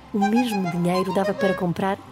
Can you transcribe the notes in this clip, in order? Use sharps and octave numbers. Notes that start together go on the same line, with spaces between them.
G5
G#5
G#5
F5
C6
A#5
D#5
C#5